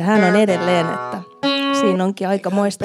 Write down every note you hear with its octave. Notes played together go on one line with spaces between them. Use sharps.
G#3
B2
C#4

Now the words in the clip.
ja Hän on edelleen, että siinä onkin aika moista.